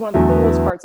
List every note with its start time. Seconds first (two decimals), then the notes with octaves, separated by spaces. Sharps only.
0.14 E2 D3 F#3 A3
0.29 B3
0.44 E4